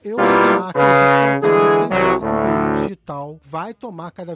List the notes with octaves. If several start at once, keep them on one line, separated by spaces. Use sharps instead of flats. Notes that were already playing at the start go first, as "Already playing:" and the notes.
B2 G3 A#3 E4 F4 B4
C#3 B4
D3 E3 G#3 G#4
C2 F#3
D2 A2 A3